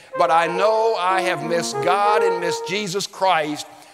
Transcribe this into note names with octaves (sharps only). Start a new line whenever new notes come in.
C5
A#4
F4
A#3
G#4
A#4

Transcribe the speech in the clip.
But I know I have missed God and missed Jesus Christ.